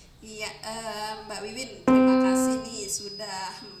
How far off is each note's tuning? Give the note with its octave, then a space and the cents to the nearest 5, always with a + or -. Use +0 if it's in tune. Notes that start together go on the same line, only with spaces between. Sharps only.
C4 -20